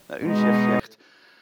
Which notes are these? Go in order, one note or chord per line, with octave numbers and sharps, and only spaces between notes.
B2 G#3 D#4